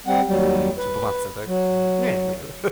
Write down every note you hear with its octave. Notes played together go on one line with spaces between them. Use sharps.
G3 C4 F#5
D#2 F#3 G3
B4
F#3